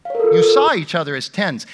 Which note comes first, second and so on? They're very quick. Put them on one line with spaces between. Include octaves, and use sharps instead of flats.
F5 C#5 A#4 A4 F4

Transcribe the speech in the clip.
You saw each other as tens.